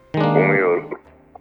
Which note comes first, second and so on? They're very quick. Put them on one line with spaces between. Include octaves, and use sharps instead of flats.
D#3 G#3 D4 A#3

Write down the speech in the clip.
umuyor